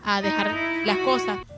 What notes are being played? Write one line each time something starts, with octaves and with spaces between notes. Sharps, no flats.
D#4
E4
F#4